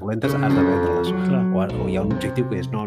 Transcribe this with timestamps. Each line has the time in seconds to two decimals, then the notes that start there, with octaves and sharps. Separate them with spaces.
0.24 C#3
0.50 F2
1.07 F#3
1.69 B1
2.11 C3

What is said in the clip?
dolentes has de vendre-les. O, o hi ha un objectiu que és, no,